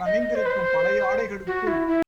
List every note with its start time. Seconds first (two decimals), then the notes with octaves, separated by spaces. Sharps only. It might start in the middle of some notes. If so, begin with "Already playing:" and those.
0.06 D#5
0.21 D#5
0.35 C5
0.46 B4
0.50 C5
1.47 F#4
1.67 E4
1.87 E4